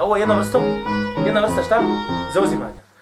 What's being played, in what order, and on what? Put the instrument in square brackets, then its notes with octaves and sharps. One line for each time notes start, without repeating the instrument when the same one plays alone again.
[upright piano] G#2 [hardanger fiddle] B4
[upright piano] D#3 G#3 C#4 G#4 [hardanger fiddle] A#4
[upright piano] G#2 [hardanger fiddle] B4
[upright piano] D#3 G#3 C#4 G#4 [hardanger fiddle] A#4
[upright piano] F2 [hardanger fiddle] B4
[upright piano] F3 G#3 D#4 F#4 [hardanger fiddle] A#4
[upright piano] F2
F3 G#3 D#4 F#4